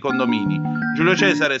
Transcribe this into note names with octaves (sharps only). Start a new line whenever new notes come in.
A#3 F6
D4
D#3
A#3
F6
A#3 G6
D#3 A#6
D4 G#6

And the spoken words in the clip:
condomini. Giulio Cesare,